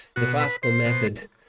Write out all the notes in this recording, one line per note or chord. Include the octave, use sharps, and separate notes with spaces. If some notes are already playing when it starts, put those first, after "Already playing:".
B2 F#4
B4
C5
B2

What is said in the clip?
the classical method.